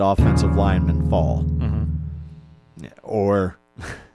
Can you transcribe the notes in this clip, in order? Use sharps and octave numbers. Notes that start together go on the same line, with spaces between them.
D#2 A#2 C#3 F3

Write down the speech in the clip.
offensive linemen fall, hmm or